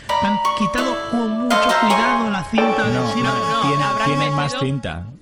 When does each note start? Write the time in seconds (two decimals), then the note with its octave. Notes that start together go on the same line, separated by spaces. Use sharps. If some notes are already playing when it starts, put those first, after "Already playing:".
0.09 D5 A#5 B5
0.45 C#6
0.78 E4 A4 D5
1.50 A4 C5 D#5 F5
1.69 C5 E5 A5 A#5
1.90 G#4 C#5 G#5 C6
2.58 C#4 A4 D5 G5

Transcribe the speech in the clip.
han quitado con mucho cuidado la cinta No, adhesiva. no, no, tienen, más cinta.